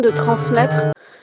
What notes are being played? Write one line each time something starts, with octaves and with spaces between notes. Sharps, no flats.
D3
C#3
D3
D#3
D3